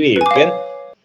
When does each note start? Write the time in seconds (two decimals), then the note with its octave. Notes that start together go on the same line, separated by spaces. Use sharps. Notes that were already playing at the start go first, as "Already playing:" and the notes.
0.16 B4
0.21 G#5
0.26 D6
0.31 F5
0.36 C#5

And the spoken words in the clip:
er jo ikke en,